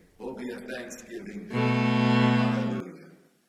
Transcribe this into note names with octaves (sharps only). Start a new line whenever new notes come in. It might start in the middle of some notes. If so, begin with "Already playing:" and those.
B2 A3